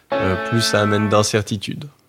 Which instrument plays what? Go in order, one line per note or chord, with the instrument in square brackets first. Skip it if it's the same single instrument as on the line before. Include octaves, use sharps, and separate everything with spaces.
[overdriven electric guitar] A3 [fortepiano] C#4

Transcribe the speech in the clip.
plus ça amène d'incertitude.